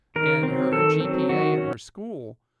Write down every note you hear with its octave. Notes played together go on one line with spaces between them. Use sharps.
D#3 A#4
F#3 C4
D#3 A4
F#3 C4
D#3 F#4
C#4